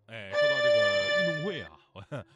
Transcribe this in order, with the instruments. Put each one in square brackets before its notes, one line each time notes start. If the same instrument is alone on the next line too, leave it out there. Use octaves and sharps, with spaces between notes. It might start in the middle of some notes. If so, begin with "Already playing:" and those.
[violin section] D5 A6